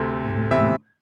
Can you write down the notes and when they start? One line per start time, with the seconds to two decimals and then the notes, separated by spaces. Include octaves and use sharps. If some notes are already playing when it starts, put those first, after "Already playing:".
Already playing: D2 C3 A3 C4
0.51 E2 C3 E3 E5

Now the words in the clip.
eh, non,